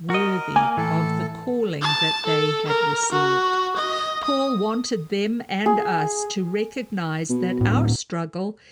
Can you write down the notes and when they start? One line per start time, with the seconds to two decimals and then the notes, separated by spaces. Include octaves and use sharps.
0.10 F#4 A#4 D#5
0.56 A#3 G#5
0.77 A2 E3 A4
1.82 A5
2.26 A4
2.67 A#4
3.12 F#4
3.77 D#5
4.25 D#6
5.66 G#4
7.29 B2
7.61 A2 D4
7.74 D1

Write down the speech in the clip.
worthy of the calling that they had received. Paul wanted them and us to recognize that our struggle